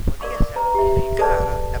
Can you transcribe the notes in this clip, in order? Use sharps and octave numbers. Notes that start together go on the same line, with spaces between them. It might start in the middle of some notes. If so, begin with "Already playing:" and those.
A#4 D5 F5 C#6 D6
B4 A#5
G4 E5
G#4 A4 B4 D5 A5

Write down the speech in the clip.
podía certificar, la